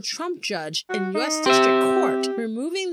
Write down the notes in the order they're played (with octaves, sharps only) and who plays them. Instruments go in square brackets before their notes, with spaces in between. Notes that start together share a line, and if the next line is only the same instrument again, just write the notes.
[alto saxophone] F#4
D#4
[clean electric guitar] C4 E5 [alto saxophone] G4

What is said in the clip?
Trump judge in U.S. District Court removing